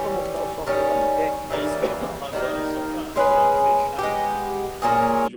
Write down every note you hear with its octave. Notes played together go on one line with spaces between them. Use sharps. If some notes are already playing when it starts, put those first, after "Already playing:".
Already playing: E3 G3 C#4 G4
D#3 G3 C#4
C#3 E3 G3 A#3
D#3 G3 A#3 D#4
G#3 C#4 G#4 B4
G#3 B3 G4
A#2 A#3 C#4 G#4